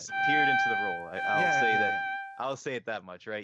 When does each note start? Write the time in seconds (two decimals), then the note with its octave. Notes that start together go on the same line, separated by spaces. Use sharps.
0.12 G5
1.21 G5